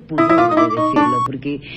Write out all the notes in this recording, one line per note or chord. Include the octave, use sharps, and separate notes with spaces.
E4 D#6
E4
F4 D6
D#4 D#6
E4 D6
D6
D#4 C#6
D4 D6
C#6